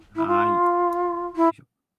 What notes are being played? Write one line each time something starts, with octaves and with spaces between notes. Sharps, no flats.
E4
F4
E4